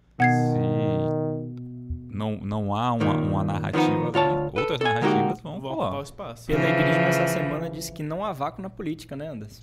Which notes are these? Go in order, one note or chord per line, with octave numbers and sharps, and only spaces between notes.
B2 D#3 F#5 G#6 C7
D#2 A#2 D#3
D#3 F3 A3 B3 D#4
D2 F4 C#5 A5
A4 B4
A4 G#5
D3 G#3 A#3 D#4 F#4 G4
C#3 E3 F3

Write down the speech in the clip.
Se não, não há uma, uma narrativa ali, outras narrativas vão, Vão falar. ocupar o espaço. Pelegrino essa semana disse que não há vácuo na política, né, Anderson?